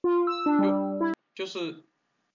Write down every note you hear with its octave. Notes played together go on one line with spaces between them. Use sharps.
F4
E6
D4
G3
E4